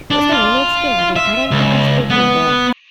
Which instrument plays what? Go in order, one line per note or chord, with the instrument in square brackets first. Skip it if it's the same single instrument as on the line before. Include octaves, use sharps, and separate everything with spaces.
[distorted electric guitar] D4
F4
E5
C#2
B3